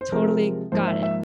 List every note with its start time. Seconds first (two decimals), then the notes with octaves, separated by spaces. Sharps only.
0.01 C5
0.12 C3 F3 G#3 A#4
0.72 G#2 F3 A#3 C5
0.87 E5
1.03 E5